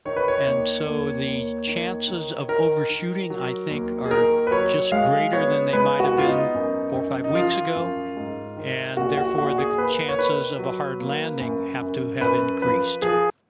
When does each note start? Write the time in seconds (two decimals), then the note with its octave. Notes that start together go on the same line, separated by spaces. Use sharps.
0.05 D#3 C#5
0.16 B4
0.28 C#5
0.47 D#2
0.86 D#2
1.27 D#2
1.67 D#3
2.08 D#3
2.48 D#3 A#4
2.89 D#3
3.30 F#3
3.70 D#2
4.05 G#4
4.11 D#3 A#4
4.47 B4
4.51 F#3 C#5
4.92 G#3 F5
5.33 B3 C#5
5.73 G#3 B4
6.00 F#4
6.13 B3 F4
6.28 D#4
6.54 F#2
6.94 F#2
7.24 D#4
7.35 F3 F4
7.75 F#2
8.17 G#2
8.57 D#3
8.97 A#1 F#4
9.17 F#4
9.38 A#1 F#4
9.58 G#4
9.78 A#3 B4
10.09 C#5
10.19 D#3 B4
10.59 F#3
11.00 A#3
11.40 F#2
11.81 F#2
12.21 F#2 B4
12.62 F3 B4
13.02 F3 G#4